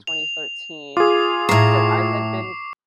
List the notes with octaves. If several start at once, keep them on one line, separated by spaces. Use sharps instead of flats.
F7
F4 G#4 D6
A2 A#5 C#6 C7